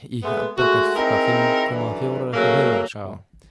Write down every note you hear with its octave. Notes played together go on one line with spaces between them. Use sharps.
G#3 A3 B3
G#3 A3 F#4
C4 D#4 E4 G#4 A#4
F#2 D3 E3
C#3 F#3 A3 A#3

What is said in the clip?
í að borga f- hvað, 5,4 eitthvað fyrir hann sko.